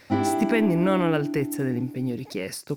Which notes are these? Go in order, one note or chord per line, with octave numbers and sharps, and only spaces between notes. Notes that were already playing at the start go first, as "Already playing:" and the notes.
C4 D4 E4 G4 E5